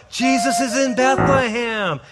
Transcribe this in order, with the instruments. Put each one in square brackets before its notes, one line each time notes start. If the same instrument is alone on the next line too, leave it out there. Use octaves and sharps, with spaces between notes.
[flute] F5
D#5
F#4
[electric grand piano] A1 E2 G#2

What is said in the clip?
Jesus is in Bethlehem.